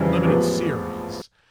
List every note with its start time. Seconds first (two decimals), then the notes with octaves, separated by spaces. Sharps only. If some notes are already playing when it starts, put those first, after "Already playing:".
Already playing: F2 C#3 E3 G3
0.25 A1 A2 F3 G#3 B3